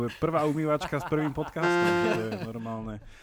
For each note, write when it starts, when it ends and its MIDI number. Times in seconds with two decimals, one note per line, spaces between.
1.62 2.21 53